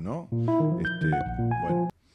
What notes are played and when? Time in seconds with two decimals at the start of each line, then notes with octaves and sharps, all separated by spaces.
0.32 A#2
0.48 E4
0.60 D#3
0.72 F3
0.85 G6
1.01 D#3
1.13 F#5
1.26 A#1
1.39 A#2
1.51 G#5
1.70 F3